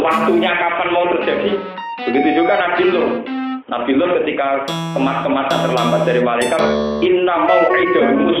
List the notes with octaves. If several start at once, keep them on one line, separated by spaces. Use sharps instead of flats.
A3
G#3
F#3
A#5
B3
F#5
G3
A#3
C4
E3
E3
E3
A5
D2
D#4
E5
F#4
F#4
A#3
A3